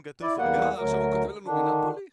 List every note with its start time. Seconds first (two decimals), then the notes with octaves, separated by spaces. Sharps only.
0.22 E4 D5
0.39 E2 G3 A#3 F#5
0.78 D2 F#3 A#4
1.46 D3 D#3 D4